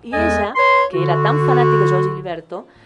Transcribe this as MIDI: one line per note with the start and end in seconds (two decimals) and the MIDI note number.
0.13 0.40 40
0.13 0.40 56
0.13 0.40 69
0.13 0.40 75
0.13 0.40 80
0.55 0.83 71
0.55 0.83 73
0.55 0.83 84
0.93 2.30 50
0.93 2.30 66